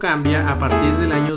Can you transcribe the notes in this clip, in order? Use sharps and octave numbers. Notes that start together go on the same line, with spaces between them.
F#2 D3
E2
A3 E4 G#4
E2
D3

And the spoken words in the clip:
cambia a partir del año